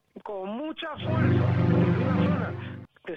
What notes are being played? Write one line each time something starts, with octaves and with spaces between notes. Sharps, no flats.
E2 G2 B2 F3